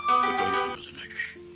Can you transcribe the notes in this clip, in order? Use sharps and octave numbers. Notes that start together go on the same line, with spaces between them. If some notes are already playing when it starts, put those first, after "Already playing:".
Already playing: D6
B3
G4
G4
B3